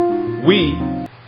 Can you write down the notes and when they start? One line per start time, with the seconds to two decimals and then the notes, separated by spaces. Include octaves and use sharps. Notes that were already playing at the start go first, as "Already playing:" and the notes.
Already playing: F4
0.09 G#3 D#4 F#4
0.27 A#2
0.45 F3 A#3 C#4
0.62 D#2
0.80 C#3 F#3 C4 D#4